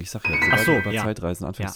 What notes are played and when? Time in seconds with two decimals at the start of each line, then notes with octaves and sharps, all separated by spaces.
0.25 D#7
0.33 C#7
0.42 B6
0.50 G6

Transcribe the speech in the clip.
Ich sag ja, sobald so, du über ja. Zeitreisen anfängst Ja.